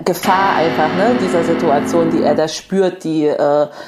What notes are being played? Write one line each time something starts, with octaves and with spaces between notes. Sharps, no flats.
A3 C4 F#4 D#5 F#5 G#5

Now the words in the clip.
Gefahr einfach, ne, dieser Situation, die er da spürt, die äh,